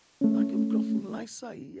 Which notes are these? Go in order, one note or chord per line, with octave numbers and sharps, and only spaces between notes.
A3 C#4